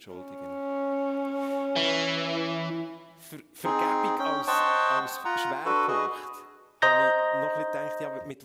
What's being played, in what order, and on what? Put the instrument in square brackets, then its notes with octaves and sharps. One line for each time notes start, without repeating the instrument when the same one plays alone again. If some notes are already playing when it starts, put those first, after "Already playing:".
[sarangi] C#4
[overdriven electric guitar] E3
[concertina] C4 D#4 G#4
C#4 G5
C5 D#5 F#5 G5 A5 C#6
F4 F#5 A#5
D4 F#4 A4 B4
F#4 G#4 B4 D#5
[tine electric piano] C5 D#5 A#5 G6 A#6